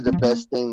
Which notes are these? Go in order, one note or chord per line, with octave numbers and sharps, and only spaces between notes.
C4
F3
A#2
A#3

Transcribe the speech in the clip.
the best thing